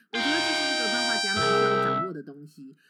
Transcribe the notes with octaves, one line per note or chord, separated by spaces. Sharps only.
D#4 F4 G5
C2 G2 G#4 A#4 E5